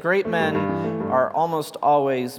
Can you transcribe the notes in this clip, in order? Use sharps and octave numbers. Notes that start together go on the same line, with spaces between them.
A3
G2
G2
E3
A3
G2